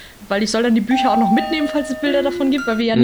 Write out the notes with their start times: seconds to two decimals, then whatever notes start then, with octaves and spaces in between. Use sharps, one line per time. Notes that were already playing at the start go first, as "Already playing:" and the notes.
0.91 G5
1.38 D#5
2.06 F4
2.58 F6